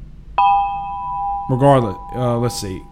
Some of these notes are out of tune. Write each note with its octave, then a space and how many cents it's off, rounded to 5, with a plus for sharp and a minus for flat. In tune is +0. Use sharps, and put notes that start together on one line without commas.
G5 +40 B5 +0